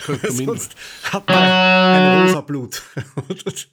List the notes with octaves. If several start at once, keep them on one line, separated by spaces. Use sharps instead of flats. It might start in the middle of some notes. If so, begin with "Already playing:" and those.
F#3 F#4